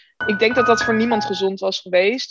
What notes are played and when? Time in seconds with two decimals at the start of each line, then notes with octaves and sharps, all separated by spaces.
0.21 F#6
0.51 F#6
0.57 D#6
0.65 F#6
0.81 G#6
1.11 G#5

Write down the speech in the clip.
ik denk dat dat voor niemand gezond was geweest.